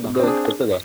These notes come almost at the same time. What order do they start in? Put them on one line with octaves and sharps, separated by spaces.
C4 D4 G#4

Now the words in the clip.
bang? Betul. Betul ya.